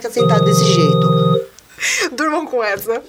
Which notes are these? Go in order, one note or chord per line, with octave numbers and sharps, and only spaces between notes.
C3 D#3 F3 D#6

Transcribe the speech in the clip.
que estar sentado desse jeito. Durmam com essa.